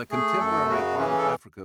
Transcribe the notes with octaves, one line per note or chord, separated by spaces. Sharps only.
A3 G#4
F#2 A4
C#3 F#4
E3 C#4
A4